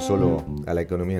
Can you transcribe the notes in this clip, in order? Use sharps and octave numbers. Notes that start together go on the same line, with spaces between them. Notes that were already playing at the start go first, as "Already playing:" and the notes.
Already playing: C4
C3 F#3
D2